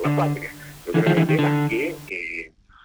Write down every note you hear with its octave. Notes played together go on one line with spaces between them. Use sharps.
D3
D3 E3
D#3 F3
D3 E3
D#3
D3